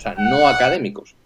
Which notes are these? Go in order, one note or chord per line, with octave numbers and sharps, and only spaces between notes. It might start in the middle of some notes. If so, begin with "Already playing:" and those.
F#5